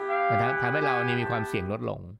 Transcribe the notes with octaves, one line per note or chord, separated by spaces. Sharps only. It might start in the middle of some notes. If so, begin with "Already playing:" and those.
Already playing: B3 E4 G4
F5 G5
F#5 G#5
F#5 G#5
G5 A5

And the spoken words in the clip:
มันทำทำให้เรานี่มีความเสี่ยงลดลง